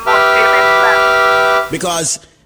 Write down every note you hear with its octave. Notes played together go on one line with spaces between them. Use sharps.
G4 B4 E5 D6 F6